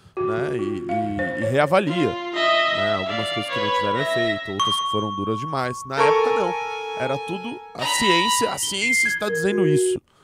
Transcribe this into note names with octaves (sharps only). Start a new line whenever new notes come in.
F#4
F4
F5
C5
C#5
F4
D#5 E5
E5
D5 F5
B4 C#5
E5 A#6
C#6
A4 A#4 G#5 C#6
A#5 B5
G7
C7
G#6
A#4
F#4